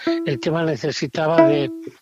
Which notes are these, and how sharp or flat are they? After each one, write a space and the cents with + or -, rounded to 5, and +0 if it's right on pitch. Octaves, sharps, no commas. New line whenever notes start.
E4 +20
E4 -10